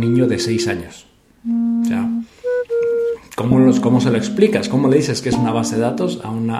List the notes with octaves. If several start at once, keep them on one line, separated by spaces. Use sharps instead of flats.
F4
A#3
B4
A#4
G#3 B3
A#3 C4 D4